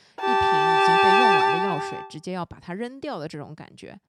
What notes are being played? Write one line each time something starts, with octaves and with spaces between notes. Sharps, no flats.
G4 A5